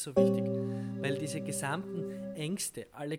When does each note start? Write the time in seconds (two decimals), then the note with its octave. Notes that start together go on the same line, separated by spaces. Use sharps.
0.16 A#2 G3 C4 G4 C#5